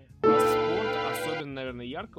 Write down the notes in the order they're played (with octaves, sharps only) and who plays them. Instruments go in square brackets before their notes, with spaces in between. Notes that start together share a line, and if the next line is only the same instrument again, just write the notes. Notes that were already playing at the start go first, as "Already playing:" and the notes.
[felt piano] A#2 D4 D#4 [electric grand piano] A4 [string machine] B4 F5 G5